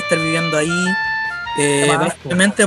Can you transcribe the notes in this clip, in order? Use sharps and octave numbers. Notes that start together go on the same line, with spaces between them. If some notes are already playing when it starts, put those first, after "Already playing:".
Already playing: D5
F5
A5
F5
A#5
A5
A#5
A5